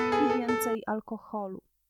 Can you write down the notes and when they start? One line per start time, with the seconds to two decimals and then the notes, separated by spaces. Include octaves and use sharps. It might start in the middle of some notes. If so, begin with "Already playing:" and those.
Already playing: B3 A4 B4
0.12 G#4
0.30 A4
0.48 A4